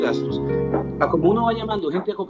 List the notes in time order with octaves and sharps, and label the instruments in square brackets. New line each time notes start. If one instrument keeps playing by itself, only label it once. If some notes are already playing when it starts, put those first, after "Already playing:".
Already playing: [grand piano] B3 [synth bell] F4 G#4
[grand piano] C#3
C#2
[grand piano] F#3 [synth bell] F#4 A#4
[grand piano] B3
C#3
C#2
F#3
B3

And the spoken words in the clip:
Gastos, a como uno va llamando gente